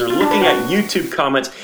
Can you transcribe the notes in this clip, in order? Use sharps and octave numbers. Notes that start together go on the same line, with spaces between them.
F4
D4
B4
F#4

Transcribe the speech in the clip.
or looking at YouTube comments,